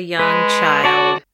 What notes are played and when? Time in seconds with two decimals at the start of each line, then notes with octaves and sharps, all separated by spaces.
0.19 G#3 B4
0.84 F#4 C#5 D5 A5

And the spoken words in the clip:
young child,